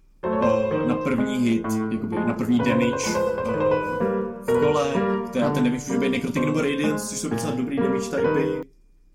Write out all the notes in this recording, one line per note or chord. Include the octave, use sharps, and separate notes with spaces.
F#3 A3 C5
C#5
C5
D#3
G#3
A2
F3 G#3
C#3 B4
C5
B4
C5
F3 G#3 B4
C5
B4
C5
B4
D#3
C5
B4
G3 A#3
B2 A#4
B4
A#4
G3 A#3
D3
G3 A#3
B2 C5
G#3
A#2
G3 A#3
A#4
D#3 B4